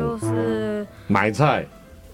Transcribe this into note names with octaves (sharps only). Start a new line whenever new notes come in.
A2